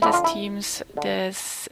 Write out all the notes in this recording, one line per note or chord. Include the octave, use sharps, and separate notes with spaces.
F2 D3 E4
F4
E4
D3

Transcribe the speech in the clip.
des Teams, das